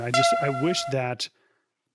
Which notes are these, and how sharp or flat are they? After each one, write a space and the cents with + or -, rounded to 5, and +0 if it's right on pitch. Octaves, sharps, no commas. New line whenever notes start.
F5 -40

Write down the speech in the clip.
I just, I wish that